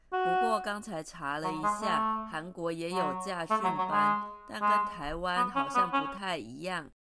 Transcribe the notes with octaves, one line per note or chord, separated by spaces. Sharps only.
F#4
F#3
G#3
A3
F#3
A3
F#3
F#3
G#3
G#3
B3
C#4
B3
C#4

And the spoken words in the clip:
不过刚才查了一下，韩国也有驾训班，但跟台湾好像不太一样，